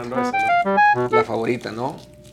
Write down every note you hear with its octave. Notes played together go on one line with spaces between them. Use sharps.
B3
G5
F5
G3
G#5
B2
A4